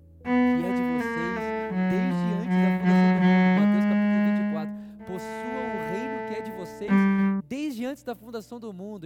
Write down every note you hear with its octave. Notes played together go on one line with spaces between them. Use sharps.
B3
B3
A#3
A3
F#3
F3
F#3
F#3
F#3
G#3
A3
G3